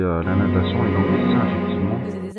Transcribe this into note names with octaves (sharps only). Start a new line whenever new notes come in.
F#2 C#3 F3 G#3 B3